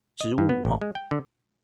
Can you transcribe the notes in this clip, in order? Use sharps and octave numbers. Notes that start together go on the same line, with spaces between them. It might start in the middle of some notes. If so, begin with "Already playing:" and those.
D#5
G2
B3
A1
G#3
G5
D3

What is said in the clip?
植物，哈，